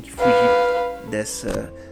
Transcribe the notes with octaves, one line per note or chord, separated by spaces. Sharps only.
B4 F5